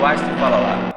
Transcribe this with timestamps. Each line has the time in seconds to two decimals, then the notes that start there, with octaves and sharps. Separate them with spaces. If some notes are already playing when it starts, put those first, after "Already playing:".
Already playing: F#2 E3 B3
0.37 A#2 F#3 B3
0.53 B3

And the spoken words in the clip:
o Einstein fala lá: